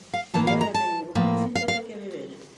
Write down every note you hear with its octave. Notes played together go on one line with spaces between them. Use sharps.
F5
A2 E3 A#3 A5
F5
A#5
A5
A2 F3 A#3
F5
F5